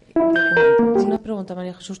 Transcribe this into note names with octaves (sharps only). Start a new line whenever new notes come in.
E4
G6
A#4
A#3
G4